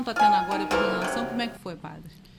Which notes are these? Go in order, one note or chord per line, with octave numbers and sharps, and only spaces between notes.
F4 G#5
D#3
D3 E3 F3 A#3
C3 F#3